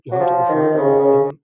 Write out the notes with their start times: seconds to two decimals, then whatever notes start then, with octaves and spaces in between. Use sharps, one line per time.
0.12 F#3
0.20 F3
0.49 D#3
0.74 C3
0.78 C#3
0.99 C#3